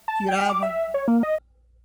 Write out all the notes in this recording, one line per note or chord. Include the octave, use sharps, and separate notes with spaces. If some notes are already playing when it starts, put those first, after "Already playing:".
A5
G5
D6
E5
C#5
A#3
D#5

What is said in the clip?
tirava.